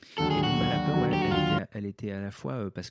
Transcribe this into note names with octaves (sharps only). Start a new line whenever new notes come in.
D#2 D3 F#3 A4
G#4
F#4
D#2 D3 F#3
D#2 D3 F#3
G4
F#4
D#2 D3 F#3 F4